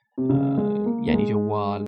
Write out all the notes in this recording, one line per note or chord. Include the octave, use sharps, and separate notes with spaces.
C3
C#3
G#3
A#3
A#3
G#3